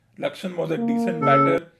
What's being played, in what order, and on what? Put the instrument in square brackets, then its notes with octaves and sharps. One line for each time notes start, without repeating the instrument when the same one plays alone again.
[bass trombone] A#3
[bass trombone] C#3 [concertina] A4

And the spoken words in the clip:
Lakshman was a decent batter.